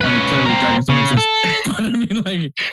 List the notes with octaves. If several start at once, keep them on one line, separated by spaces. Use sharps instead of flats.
C#4 B4
C4 A#4
C#3
A4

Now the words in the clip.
I mean, clearly dragons don't exist. But I mean, like,